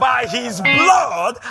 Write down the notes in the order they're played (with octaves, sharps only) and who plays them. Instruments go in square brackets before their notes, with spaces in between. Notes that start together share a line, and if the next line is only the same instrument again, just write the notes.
[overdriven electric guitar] C#4 [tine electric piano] C7